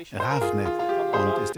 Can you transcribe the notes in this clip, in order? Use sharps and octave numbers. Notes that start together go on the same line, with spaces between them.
C5
A#4
F4 G#4
F4
F4
G4
G#4 C5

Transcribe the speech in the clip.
Ravne und ist